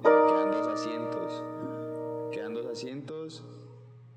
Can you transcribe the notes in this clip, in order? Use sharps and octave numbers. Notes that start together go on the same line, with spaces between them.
D#4 A#4 D5